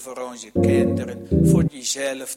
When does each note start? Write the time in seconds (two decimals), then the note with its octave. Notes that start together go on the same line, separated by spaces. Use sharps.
0.55 G2 F3 A#3 C#4
1.31 E2 C#3 E3 G3